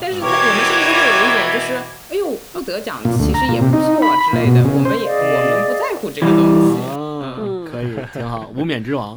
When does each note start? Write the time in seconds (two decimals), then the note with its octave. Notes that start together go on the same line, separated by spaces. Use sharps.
0.22 B2 E3 G4 A#4 C#5 D6 G#6
3.05 A#2
3.19 D2
3.34 A#5
3.49 A#2
3.61 C3
3.73 D#4
4.02 B5
4.21 B5
4.33 A#2
4.47 B2
4.65 C#3
4.85 C5
5.03 G#4 D5 D#5 F5
6.22 E3 G3